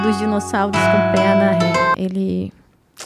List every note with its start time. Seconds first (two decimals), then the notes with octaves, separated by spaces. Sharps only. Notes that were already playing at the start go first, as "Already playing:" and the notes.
Already playing: F#2 F#4 G#4
0.73 G#2 F#3 E4
1.16 E4
1.60 A4
1.74 C5